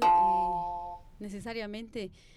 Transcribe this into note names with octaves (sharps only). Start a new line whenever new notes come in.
F3